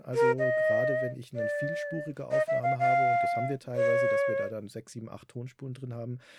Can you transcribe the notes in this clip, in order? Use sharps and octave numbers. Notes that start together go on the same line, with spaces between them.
A#4
D#5
D5
D#5
E5
F5
F5
C#5